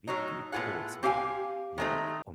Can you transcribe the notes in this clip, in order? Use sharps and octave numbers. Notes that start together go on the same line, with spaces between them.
A2 F#3 D#4
A2 B3 F4 G#4 F#5
C4 G4 F5 F#5 G#5
D#3 G#3 A3 C4 D#4